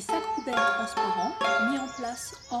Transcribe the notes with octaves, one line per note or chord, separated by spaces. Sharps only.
A4
C#5 F5
A4
C#5 F5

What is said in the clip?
sacs poubelles transparents, mis en place en